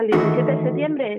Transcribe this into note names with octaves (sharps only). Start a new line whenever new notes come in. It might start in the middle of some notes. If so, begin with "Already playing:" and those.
D#3 E3 A3 F#4